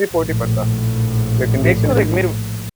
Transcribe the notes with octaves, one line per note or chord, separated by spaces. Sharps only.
A#1 A2